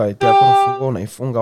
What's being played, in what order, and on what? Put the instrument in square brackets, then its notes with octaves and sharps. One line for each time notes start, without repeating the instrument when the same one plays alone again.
[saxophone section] G4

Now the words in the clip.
waleti yako unafungua unaifunga